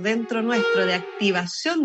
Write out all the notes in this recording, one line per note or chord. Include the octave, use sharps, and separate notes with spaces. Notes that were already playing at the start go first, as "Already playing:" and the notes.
Already playing: F#4 G#4
G4 A4 A#4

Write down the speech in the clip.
dentro nuestro de activación